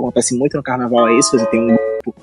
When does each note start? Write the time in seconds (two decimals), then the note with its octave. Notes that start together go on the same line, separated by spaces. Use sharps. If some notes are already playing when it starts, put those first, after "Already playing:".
0.98 D#4 F#4 E5 C6 D#6
1.37 F4 C#5 A5
1.67 A4 C#5 F5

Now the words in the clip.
acontece muito no carnaval é isso, você tem um grupo